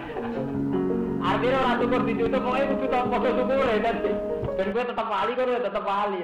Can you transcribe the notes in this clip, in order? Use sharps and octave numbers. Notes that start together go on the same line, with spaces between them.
A#3
C#3
C#2
F#3
A#3
C#3
C#2
F#3
A#3
C#3
C#2
F#3
G#3
D#4
G#3
A#4
G#3
D#4
G#3
A#4
G#3
D#4
G#3
A#4
C#5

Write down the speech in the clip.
Artinya ora syukur dicucup pokoke kudu tak padha syukure dadi ben kowe tetep wali kowe tetep wali.